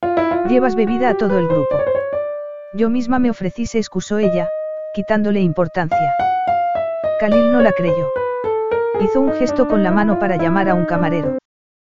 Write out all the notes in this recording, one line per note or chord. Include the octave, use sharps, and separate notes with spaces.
F4
E4
F4
F#4
F#4
G4
B4
C5
D5
C#5
C5
C#5
D5
D#5
F5
F#5
F5
E5
D#5
D5
C#5
C5
B4
A4
A#4
G#4
A4
D#4
D4
D#4
E4
F4
E4
D#4
D4
C4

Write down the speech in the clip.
Llevas bebida a todo el grupo. Yo misma me ofrecí, se excusó ella, quitándole importancia. Khalil no la creyó. Hizo un gesto con la mano para llamar a un camarero.